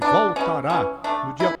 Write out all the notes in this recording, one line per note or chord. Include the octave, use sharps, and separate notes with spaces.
E3 D4
G#3 B3 C#4
E3 C#4
A3 D4
E3 E4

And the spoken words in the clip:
voltará no dia